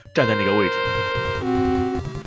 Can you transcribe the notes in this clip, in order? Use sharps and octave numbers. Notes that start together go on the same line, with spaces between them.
A#4 C5
C4 F#4